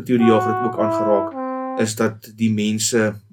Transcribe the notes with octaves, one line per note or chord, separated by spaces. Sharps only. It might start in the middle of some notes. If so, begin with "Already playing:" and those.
F#4
E4
C4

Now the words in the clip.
Theodore Jager dit ook aangeraak is dat die mense